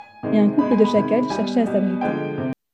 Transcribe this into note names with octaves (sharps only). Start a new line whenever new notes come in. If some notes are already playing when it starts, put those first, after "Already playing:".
Already playing: G#5
C3 D#3 G#3
B2 G#3 B5
G#5
B5
C3 D#3 G#3
B2 G3 G#5
B2 G3
D3 F3 G#3 G5
C3